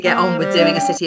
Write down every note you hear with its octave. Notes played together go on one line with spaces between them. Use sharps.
A#3 G5
C5
G3
D4 E5
C#4 G5